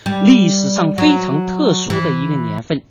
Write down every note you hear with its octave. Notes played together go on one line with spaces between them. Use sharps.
G3
F#3
E3